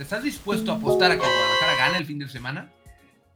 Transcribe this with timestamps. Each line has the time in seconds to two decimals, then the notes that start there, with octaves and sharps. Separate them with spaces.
0.52 A3
0.87 F#4 G#4 D#5
1.20 C5 B5 C#6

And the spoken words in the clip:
¿Estás dispuesto a apostar a que el Guadalajara gane el fin de semana?